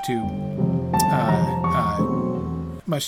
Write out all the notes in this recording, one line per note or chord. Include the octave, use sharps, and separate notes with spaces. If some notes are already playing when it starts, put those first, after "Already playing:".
Already playing: G5
G1
F2 C3
G1 A5
F2 C3 A#5
E2 C#6
B2 F#3 A3 C4
E2